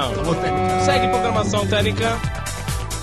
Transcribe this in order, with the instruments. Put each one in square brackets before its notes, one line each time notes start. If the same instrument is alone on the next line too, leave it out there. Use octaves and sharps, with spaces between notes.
[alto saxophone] G3
E3
F#3
[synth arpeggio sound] G2
G2
G2
A2
G2
G2
G2
A2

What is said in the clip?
Alô, Técnica! Segue programação Técnica!